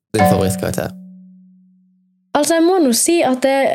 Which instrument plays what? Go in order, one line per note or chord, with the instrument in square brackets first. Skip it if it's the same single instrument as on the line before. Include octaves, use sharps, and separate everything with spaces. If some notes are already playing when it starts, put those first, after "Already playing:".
[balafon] F#3 D5 F#5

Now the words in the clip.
din favorittkarakter? Altså, jeg må nå si at det,